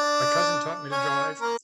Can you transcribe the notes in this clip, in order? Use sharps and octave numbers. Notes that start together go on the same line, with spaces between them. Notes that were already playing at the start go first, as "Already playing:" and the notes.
Already playing: D4 D5
C#4 C#5
A#3 A#4